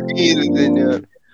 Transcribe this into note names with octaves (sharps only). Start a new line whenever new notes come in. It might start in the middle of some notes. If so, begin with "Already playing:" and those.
Already playing: C3 F3 A3 C4
G2 F3 A#3 D4